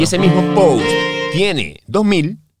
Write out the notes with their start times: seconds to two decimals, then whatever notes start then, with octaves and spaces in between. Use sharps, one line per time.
0.16 D3 F3
0.77 A#4 C5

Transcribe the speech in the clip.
y ese mismo post tiene 2000,